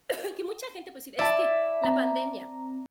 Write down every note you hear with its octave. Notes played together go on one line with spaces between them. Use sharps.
E4 D5 E5 A5
C4 A#5